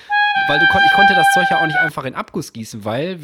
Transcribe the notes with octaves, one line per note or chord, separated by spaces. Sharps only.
G#5
G5
F#5